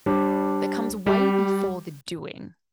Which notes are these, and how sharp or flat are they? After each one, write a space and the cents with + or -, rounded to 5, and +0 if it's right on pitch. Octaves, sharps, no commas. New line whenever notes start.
G3 -5 D4 +0 C5 +40
G3 +0 G4 -35